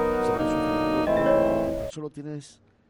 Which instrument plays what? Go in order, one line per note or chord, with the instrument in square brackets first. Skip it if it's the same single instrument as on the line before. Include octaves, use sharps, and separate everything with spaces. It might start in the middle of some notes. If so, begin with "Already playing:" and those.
Already playing: [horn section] F#3 B3 D#4 F#4 A#4
D3 F#3 A#3 D#4
[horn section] G#2 E3 A3 C4 E4 [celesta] D#5
[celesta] E5
C#5 D#5